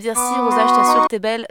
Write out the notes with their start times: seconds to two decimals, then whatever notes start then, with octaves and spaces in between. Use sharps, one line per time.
0.15 B3 D6
0.51 F#4 C6
0.74 C6
0.86 D#4 C#6